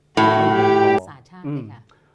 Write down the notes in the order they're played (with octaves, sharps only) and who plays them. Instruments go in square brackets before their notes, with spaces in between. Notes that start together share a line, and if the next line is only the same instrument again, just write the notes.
[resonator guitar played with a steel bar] A2 [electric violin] F#4
[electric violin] G4